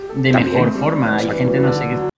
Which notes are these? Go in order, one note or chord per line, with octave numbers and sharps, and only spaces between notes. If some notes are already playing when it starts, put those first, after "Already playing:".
Already playing: G4
A4
C4
A3
G3
E3
E3
F#3
E3
D3
F#3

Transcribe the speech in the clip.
de mejor forma. Hay gente, no sé, qué